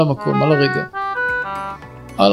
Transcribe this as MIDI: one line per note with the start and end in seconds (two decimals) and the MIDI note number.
0.18 0.28 56
0.32 0.47 68
0.51 0.82 66
0.95 1.13 67
1.16 1.40 71
1.44 1.72 55